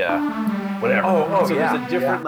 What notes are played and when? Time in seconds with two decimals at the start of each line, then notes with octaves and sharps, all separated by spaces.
0.09 D4
0.29 A3
0.47 G3
1.03 G3
1.21 E3
1.41 G3
1.59 B3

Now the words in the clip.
a whatever. Oh, oh, so yeah, there's a different yeah.